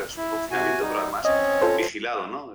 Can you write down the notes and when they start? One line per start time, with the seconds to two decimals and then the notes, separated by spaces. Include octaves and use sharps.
0.17 E4
0.51 C3 F#4 G#5
0.82 G3 D#4
1.25 C4 C#4 C#5 D#5
1.61 F4 A4 C5